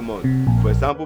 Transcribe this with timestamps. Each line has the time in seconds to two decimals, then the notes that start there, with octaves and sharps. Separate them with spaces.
0.24 C3
0.47 A#1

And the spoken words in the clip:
month. For example,